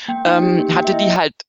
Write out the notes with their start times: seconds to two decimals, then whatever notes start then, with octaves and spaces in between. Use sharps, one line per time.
0.08 A#3 G5
0.25 D#4
0.42 G4
0.59 A#3
0.75 A#3 G5
0.85 E5
0.92 E4 D#5
1.00 E5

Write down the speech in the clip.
ähm, hatte die halt